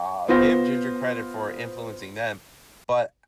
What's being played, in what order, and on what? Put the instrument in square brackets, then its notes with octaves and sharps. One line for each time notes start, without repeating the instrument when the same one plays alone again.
[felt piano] B3 F4 C5 A#6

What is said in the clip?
I'll give Ginger credit for influencing them, but